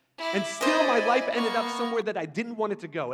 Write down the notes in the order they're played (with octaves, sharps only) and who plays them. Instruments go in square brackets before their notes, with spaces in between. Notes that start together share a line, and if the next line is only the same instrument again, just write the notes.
[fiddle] E4 D6
[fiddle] E4 [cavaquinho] C5 D#5 [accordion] D5 G#5
[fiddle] A#3 C#6 [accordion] B3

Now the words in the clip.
And still, my life ended up somewhere that I didn't want it to go.